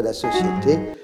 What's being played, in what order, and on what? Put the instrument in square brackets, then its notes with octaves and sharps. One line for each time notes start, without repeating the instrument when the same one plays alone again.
[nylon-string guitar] D#4 [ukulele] G#4
[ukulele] F#4
[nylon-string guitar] F#3 [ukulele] G#4
[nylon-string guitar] G#2
D#4